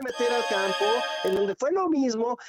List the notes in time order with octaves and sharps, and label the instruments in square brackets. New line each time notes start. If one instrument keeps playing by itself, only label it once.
[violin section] C#5 D#5 F5 A5 G6 G#6